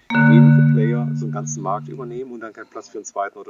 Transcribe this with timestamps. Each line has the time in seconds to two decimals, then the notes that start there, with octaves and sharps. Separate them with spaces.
0.10 D3 A#3